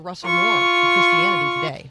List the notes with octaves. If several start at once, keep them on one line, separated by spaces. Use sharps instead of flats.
F4 C#6